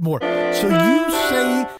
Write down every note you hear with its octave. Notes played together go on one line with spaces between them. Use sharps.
F3 A3 B3 C4 D4
E4
D4 F#4 G4 C5 E5